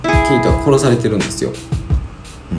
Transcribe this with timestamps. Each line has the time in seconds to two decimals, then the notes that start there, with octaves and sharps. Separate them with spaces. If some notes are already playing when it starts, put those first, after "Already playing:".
0.04 E4 G#4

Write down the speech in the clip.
ケイトは殺されてるんですよ、うん。